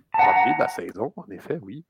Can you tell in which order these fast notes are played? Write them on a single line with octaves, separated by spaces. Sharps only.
A5 F#5 A#5